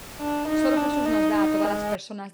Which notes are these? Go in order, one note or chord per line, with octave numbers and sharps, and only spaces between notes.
D4
D#4
D4
D#4
D#4
G#3